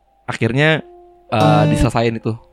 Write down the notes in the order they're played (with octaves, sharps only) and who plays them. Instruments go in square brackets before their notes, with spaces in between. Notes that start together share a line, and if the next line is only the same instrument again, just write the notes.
[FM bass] D#3 [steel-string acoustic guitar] D4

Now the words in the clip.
akhirnya eh diselesain itu